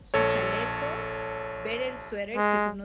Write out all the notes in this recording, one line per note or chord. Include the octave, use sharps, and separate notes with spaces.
A#1 A4 C#5
G#3